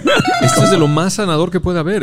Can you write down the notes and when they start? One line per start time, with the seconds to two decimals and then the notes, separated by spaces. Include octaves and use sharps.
0.07 E6
0.16 F6
0.25 F#5
0.34 F5
0.42 E5